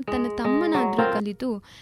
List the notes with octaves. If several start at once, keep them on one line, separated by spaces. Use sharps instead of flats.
G#3
G#3
F#3
C4 F4 A#4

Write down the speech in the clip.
ತನ್ನ ತಮ್ಮನಾದರೂ ಕಲಿತು